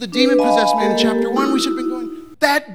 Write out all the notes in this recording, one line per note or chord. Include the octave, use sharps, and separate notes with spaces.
D4 B4
D#5 F5 G#5 A5 B5
G#3 A#3 G4 A4 A#4
D#4 E4 F#4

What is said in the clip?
the demon possessed man in chapter one. We should have been going, that